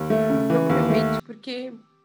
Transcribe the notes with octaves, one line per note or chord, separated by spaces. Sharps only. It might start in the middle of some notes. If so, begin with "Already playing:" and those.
Already playing: D#2
A3
C#3
E3
D#2
A3